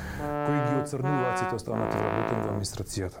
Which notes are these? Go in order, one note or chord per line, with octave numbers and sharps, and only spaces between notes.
D3
F#3
A1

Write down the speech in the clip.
кои ги оцрнуваат сите останати вработени во администрацијата.